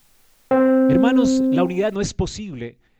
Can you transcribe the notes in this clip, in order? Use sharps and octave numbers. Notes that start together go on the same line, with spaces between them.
C4